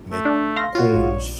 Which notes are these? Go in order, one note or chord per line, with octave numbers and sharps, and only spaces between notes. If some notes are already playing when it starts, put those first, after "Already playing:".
A3
D4
F5 C6 A#6
F4 F#4 C#5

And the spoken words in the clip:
mais qu'on